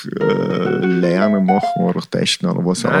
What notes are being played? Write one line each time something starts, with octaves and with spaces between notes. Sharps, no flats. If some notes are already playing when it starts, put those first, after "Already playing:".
A#4
D#5
F#4
F#4
F4
E5
F#5
F5